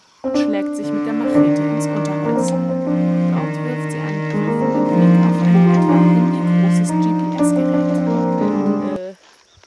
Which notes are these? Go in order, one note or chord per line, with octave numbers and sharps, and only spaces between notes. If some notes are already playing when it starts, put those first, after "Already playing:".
C4
D4
D3
C4
D#3 D4
A#3
F3 C4
C4
C4
F3 D4
D#3
G#3
A#3
C4
D4
F3 D#4
F3
G4
F4
D#4
F3 D4
F3
F3 D#4
F3 D4
C4
D4
D4
C4
A#3
C4
D3 G#3
G3
G#3